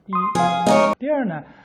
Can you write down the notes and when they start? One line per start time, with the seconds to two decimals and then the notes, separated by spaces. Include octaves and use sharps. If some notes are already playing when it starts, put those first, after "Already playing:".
0.13 C6 D#6
0.35 F3 G#4 F5
0.66 G#3 D#4 A#4 C#5